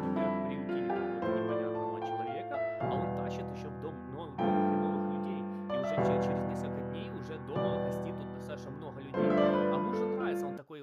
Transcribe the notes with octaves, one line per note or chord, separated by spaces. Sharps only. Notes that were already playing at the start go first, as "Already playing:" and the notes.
Already playing: F2 D3 G3
E4
F4
G4
F4
A2 F3 A3 C5
D5
A5
G5
F5
E5
E2 B2 G3 F5
G2 F3 A3 G5
D5
E5
E2 B2 G3 F5
E2 B2 G3 D5
G2 D3 F3 A3 C5
E5
D5
C5
B4
A4
F4